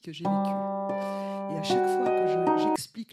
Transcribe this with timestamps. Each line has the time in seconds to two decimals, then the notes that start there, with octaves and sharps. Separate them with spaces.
0.25 G3
0.89 D5
1.70 F#4
2.06 D#5
2.47 D#4